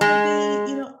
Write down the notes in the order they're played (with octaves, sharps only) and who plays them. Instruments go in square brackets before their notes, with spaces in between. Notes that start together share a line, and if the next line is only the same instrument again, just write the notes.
[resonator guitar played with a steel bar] G#3